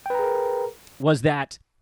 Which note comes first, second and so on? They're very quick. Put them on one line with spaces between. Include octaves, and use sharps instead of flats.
G5 B4 A#5 G#4 A#4